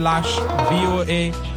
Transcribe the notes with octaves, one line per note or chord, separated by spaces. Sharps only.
F#3
A#3
B3
F4
D#4
F#3
F3